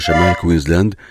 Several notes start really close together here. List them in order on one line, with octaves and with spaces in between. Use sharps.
F5 D5 B5